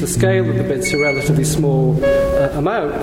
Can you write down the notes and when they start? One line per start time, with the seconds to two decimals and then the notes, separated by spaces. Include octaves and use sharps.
0.16 A#2
0.84 C#7
1.28 D#3
2.03 C#5